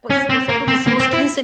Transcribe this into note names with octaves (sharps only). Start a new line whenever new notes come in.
C#4
C4
A#3
C4
A#3
C4
E4